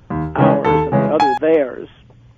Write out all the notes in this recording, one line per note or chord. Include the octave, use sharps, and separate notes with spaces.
D#2
C#3 E3 G#3 C#4
D#2 A4
C#3 E3 G#3 C#4
G#5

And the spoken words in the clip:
ours and the other theirs,